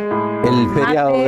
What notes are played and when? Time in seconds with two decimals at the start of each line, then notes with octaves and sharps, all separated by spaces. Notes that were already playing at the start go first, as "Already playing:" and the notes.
Already playing: G#3
0.11 A2
0.43 A2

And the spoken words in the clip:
El feriado Martes.